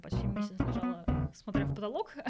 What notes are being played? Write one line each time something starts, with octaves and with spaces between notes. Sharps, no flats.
B1 A#2 F#3
G#3
B1 A#2 C#4
B3
A#3
B3
F1 D#2 C#3 B3
F1 D#2 C#3 C#4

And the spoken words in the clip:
почти месяц лежала, смотря в потолок,